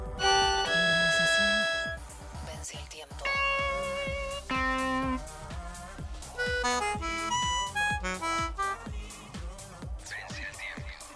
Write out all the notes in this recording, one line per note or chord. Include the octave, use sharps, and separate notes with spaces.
G4 A5 F#6
E5 G#6
C#5
C4
B4
B3
G#4
E4
B5
G#5
F#3
E4
G4